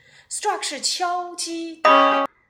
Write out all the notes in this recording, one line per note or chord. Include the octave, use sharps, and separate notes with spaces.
C#4 G4 D#5 B5 D#6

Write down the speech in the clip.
，struck 是敲击打